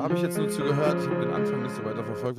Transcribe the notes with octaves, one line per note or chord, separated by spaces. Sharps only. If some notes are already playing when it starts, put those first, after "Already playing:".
F3
G#3
C#3
F3
F3
G#3